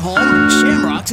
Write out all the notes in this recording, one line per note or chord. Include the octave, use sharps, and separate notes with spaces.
D2 F#4 F6